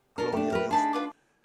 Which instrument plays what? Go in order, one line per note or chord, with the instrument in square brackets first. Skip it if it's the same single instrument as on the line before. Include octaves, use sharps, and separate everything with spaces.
[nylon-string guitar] D4 [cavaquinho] A4 A#4
[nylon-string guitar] A3 D4 [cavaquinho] G4
[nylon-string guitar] A#4 B4
[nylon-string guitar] D4 D#4 [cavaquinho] G#4 A5 B5
[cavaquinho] F4 B4 D6